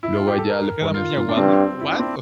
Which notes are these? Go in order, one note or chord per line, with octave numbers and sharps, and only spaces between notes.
E4
F4
G4
A4
A#4
F4
D4
G2 C4
E4
D4
C4